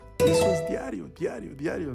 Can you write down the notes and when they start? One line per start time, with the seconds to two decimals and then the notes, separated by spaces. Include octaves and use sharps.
0.20 B4
0.27 E4
0.34 A5
0.41 E5